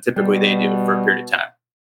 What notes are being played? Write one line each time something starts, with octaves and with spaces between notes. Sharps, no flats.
B2 G3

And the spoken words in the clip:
typically they do for a period of time.